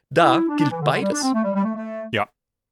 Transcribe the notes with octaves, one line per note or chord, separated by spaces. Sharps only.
E4
D4
D4
E3
D3
D3
G3
D4
C4
A3
G3
G3
A3
A3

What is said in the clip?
Da gilt beides.